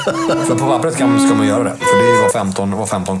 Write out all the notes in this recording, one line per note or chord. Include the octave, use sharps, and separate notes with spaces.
E4
C#4
B4